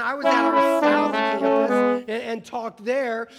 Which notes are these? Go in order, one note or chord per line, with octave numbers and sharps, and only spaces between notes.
C#4 E4
C#4 E4
A2 G#3 B3 D4
A3 C#4
A3 C#4
G#3 B3